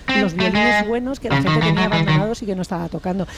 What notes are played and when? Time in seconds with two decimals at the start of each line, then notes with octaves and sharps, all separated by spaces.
0.09 C4
0.40 A3
0.55 G#3
1.32 C#3
1.48 D#3
1.62 E3
1.78 F#3
1.93 E3
2.09 D#3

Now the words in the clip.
los violines buenos que la gente tenía abandonados y que no estaba tocando.